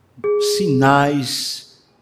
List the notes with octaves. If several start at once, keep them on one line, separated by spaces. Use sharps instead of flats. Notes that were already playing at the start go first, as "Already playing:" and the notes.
G#4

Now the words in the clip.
sinais